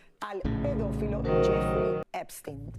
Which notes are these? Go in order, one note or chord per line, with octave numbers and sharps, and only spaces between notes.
A#1 A2 C#3
D#3 F#3 F#4 A#4 C5